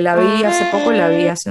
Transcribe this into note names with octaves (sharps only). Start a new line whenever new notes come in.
A3
F4
D4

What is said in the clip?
la vi hace poco, la vi hace